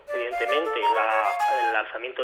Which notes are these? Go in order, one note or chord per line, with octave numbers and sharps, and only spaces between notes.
D5
F5
D5
A4
A#5
C#5
C#5
F5
G#5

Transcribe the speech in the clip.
evidentemente el lanzamiento